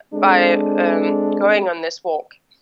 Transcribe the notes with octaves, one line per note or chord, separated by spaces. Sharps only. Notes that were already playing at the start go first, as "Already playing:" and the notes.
G#3 C4 D4 A4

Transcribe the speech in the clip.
by um, going on this walk.